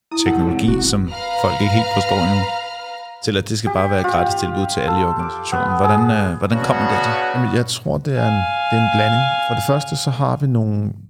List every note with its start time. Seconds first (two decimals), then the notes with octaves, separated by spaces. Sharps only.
0.11 E4 D#6
0.26 G3 A4 F#5
0.47 G#2 C3 G#4 C#5
0.68 F1 F#4
1.10 B4 F5 A#5 F6
3.67 G4
4.04 F4
4.88 A4
5.19 D6
5.52 B3
5.83 G#4
6.53 C#3 B3 D4 F#4
8.16 F5 G#5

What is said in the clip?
teknologi, som folk ikke helt forstår endnu, til at det skal bare være et gratis tilbud til alle i organisationen. Hvordan, øh, hvordan kommer man dertil? Jamen, jeg tror, det er, en, det er en blanding. For det første, så har vi nogle